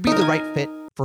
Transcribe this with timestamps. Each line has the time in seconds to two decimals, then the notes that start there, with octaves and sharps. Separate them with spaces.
0.07 D#4
0.12 A#4
0.17 D#5
0.21 G#5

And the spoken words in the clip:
be the right fit for